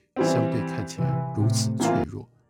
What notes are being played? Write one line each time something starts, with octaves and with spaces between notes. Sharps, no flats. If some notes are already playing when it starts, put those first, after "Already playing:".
E3 G3 C4
C3 E3
A2 C3
C3 E3 A#3 F4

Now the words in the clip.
相对看起来如此脆弱，